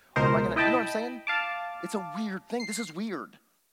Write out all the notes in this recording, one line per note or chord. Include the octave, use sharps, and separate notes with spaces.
C#2 B2 A#4 C5 D#5
E4 D#5 G5 A5 B5
F5 A5 D6
C7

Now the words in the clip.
Or am I going to, you know what I'm saying? It's a weird thing. This is weird.